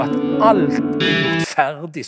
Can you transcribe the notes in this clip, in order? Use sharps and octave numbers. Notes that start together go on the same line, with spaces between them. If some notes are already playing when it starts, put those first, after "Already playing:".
Already playing: D3 C#4
B3
B3
C#4
B3
A3
E3 G3
E3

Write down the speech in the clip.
at alt er gjort ferdig